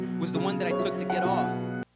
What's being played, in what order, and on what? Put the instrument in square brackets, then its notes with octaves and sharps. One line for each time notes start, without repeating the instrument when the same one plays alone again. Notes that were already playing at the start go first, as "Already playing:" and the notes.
Already playing: [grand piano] B2 F#3
C#3
C#5
F#3 E5
F#5
B2